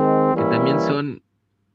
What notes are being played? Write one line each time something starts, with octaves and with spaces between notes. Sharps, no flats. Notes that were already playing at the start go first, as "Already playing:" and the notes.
Already playing: D#3 G#3 C4
E3 G3 A#3 C#4 E4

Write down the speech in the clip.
que también son,